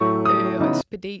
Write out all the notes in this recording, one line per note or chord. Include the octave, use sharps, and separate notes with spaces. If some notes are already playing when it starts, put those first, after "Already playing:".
Already playing: A2 F#3 A3 C#6
D#6
C#3 E3 B3 D#4